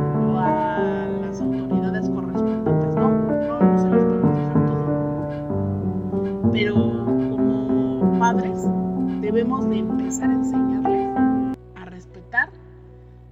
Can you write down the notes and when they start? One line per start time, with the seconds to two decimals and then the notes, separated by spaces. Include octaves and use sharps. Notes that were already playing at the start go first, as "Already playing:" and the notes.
Already playing: D3
0.14 A3
0.45 D#4
0.77 G3
1.08 G3
1.40 C3
1.71 F#3
2.02 C3
2.35 A3
2.66 D#3
2.97 A3
3.29 D4
3.61 F#3
3.92 A#3
4.23 D3
4.55 D3
4.87 D4
5.18 D4
5.50 G2
5.81 F#3
6.12 G3
6.44 A#2
6.76 A#2
7.07 C3
7.38 C3
7.69 C3
8.01 F#3
8.33 F#3
8.64 F#3
8.96 C4
9.27 A3
9.59 A3
9.90 C4
10.22 C4
10.54 C4
10.85 G4
11.16 C4